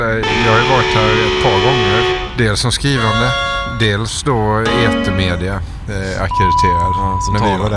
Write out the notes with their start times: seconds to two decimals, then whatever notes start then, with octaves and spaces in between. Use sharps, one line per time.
0.23 F#4 A4
2.95 C#5 F5
4.65 G#3 A#3 C#4
6.31 B5